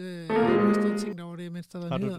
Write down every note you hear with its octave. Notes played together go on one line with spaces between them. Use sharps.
A3
A#3
A#2
G#3